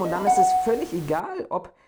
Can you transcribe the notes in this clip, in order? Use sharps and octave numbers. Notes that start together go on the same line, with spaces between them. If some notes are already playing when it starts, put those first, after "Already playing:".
D#5
B5
F#5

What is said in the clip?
Und dann ist es völlig egal, ob